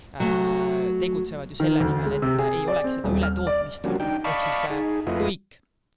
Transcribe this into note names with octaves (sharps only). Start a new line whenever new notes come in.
F#3 A3
D#3
D2
G#3
C3
G#4
D5
C4
D#1
F6
D5
F3 G3 A#3 C#4 D4 F#4
D4 D#4 G5
D5 D#5 F5 A5 B5 C#6
D#4 G#4
F2 A3 E4 F4 B4 D#5